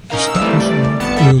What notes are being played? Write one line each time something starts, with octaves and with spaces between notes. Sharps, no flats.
C#4 D#4 A#4 F5
E6
C3 E3 G3 A3
D5
G1 B3 A5 C#7
G3 A4 E5